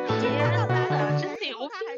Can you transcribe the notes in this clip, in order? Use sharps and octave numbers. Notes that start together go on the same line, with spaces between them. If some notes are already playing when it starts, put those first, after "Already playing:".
Already playing: D4 F#4 B4
A2 A4
B4
A2
D5
B2
A2 B4
B2 F#4
D3
D4
D3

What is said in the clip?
天哪，真牛逼